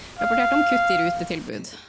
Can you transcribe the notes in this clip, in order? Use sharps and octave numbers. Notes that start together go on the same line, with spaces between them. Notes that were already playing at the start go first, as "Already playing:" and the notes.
F5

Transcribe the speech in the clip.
rapporterte om kutt i rutetilbud.